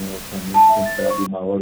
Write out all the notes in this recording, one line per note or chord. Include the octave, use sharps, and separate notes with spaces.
A5
E5
A6
C5
C#6